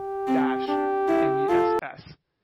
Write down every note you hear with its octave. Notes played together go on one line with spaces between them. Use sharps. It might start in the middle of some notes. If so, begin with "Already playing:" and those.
Already playing: G4
C4
D4 G4
E4
F4 A4